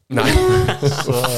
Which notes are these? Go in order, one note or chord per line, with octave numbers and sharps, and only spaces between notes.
C#4
G#4
C4
D#4
F#4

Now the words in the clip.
Nei, Så